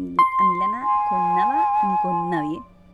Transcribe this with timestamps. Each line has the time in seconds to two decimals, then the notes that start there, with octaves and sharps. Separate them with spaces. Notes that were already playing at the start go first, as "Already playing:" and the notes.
0.19 C6
0.83 G#5